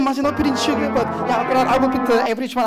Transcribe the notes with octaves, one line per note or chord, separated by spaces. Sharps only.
G2 A#3
G#3
E3
G#3
F2 A3
C#3 E3
F2 B3
C4
B3
D3 F#3 C4
B3
G2 C4
B3
E3
A#3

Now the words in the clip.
Must I not put in sugar? But yeah, okay, I will put the average one.